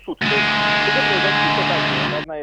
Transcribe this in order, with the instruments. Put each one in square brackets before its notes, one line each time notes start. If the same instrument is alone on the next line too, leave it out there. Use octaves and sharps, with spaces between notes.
[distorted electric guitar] D2 G#3